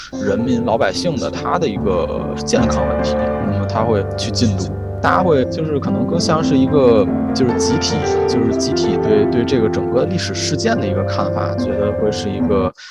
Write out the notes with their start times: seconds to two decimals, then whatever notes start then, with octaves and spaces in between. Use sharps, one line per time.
0.12 F2 C5
0.27 A#4
0.39 A4
0.52 D3 A#4
0.94 F2
1.35 D3
1.76 D2
2.18 D3
2.58 D2 C5
2.78 D5
2.99 D3 C5
3.19 D5
3.40 G2
3.81 D3
4.22 G2
4.62 D3
5.03 F2 C5
5.17 D5
5.30 C5
5.45 E3
5.85 F2 G3
6.12 A3
6.25 E3
6.40 C4
6.66 F2 C4
6.88 A#3
7.07 D3 A3
7.28 A#3
7.49 F2 A4
7.70 A#4
7.90 D3 A#4
8.02 G4
8.10 A4
8.31 F2 G4
8.51 E4
8.72 E3 F4
8.83 A4
8.92 G4
9.04 E4
9.12 F2 F4
9.53 E3
9.95 G2
10.35 E3
10.65 D5
10.76 G2 C5
10.96 D5
11.16 E3 C5
11.37 D5
11.57 E2 C5
11.70 D5
11.82 C5
11.98 D3
12.40 E2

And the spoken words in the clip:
人民老百姓的他的一个健康问题，那么他会去禁毒，大家会就是可能更像是一个。就是集体，就是集体对对这个整个历史事件的一个看法，觉得会是一个